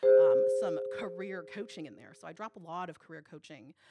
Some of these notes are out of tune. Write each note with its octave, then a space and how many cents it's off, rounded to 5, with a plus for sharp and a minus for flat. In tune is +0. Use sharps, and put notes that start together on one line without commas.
G#4 -25 C5 +0